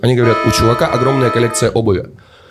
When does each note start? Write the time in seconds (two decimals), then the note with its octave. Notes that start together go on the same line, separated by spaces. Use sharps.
0.22 E4 A4 D#5
0.85 E4 A4 D#5
1.49 A4 D#5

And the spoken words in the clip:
Они говорят, у чувака огромная коллекция обуви.